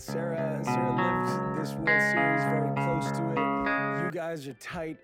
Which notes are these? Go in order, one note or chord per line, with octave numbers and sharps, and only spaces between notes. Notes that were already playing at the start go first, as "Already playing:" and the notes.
C#2
C#2
B2
F#3
C#2
C#2
G#3
C#3
C#2
C#3
C#2
C#3
G#3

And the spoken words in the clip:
Sarah Sarah lived this World Series very close to it. You guys are tight.